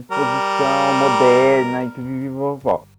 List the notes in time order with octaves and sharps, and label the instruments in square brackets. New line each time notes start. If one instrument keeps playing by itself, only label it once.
[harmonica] G3 A#4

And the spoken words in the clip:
exposição moderna e vovó.